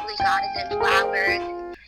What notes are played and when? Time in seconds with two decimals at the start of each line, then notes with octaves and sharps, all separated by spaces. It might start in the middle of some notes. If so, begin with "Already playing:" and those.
Already playing: G#5
0.20 G5
0.56 F5
0.71 G#4
0.80 A#4
0.91 C5
1.27 F4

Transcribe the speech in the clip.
believe God is in flowers and